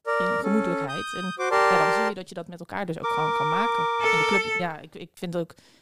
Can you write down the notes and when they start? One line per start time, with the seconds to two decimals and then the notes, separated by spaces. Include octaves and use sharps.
0.07 A#4 D5
0.43 C#4 A4
0.88 D#6 G6
1.39 F#4 C5 D6
1.51 G4 A#4 D5 A5 C6
3.04 A#4 D6
4.02 A4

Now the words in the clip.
in gemoedelijkheid. En ja, dan zie je dat je dat met elkaar dus ook gewoon kan maken. En de club, ja, ik, ik vind het ook